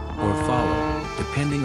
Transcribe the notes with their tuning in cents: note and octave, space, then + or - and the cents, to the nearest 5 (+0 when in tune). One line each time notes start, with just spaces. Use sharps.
D#3 -25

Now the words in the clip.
or follow, depending